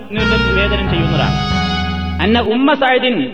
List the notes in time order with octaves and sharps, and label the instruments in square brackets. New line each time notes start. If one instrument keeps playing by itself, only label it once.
[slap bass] B1 C#3 [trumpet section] A#4
[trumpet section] C#4
[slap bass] G1 C2 [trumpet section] G#4 F#5
[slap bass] E2 F#3